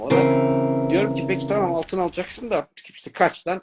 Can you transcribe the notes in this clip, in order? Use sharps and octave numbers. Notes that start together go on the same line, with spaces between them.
C#3 E3 C4 A#4